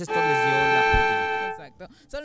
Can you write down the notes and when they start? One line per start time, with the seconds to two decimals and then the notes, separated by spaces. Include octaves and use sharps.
0.10 A4 G5